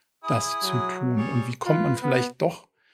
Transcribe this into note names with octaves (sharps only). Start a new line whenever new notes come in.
E4 G#4 D#6
F#3
G3 G#4 C#5
F4 B4
B3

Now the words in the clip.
das zu tun? Und wie kommt man vielleicht doch